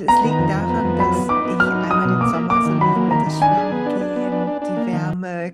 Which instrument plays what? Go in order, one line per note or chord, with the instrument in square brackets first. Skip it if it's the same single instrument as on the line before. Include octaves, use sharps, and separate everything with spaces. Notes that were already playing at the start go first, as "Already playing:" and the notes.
[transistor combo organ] B3 [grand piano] A#5
[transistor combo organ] D#3
F2
F2
B3
F2
[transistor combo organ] F#3 [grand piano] B5
[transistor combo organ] B3
[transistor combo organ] D#4 [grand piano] D6
[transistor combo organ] B3
[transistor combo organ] F#3 [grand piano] F6
[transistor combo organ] D#4
[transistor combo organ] F#3 [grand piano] D#6
[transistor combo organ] B2
[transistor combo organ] A#3 [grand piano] D6
[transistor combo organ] A#3
[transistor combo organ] A#3 [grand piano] D6
[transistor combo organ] D#3
[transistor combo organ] F#3 [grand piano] B5
[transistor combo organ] A#3
[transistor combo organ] D#3 [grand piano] A#5
[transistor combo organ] D#3
[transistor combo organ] D4 [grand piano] G#5
[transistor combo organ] G#4
B3
D4
D4
B3
D4
D4
D4
A#3
D#3